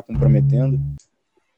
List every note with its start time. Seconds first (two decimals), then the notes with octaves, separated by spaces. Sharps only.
0.14 C#2 C#3